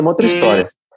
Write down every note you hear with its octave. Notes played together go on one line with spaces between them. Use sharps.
F3
G3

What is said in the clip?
uma outra história.